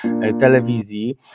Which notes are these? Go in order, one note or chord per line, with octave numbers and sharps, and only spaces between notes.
A#2 A#3 D4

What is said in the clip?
e, telewizji.